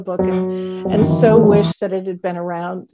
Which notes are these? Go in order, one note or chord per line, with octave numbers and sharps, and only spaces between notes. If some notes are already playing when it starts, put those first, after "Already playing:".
F#3
F#3
E3
D#3
E3
A3
G#3
F#3
E3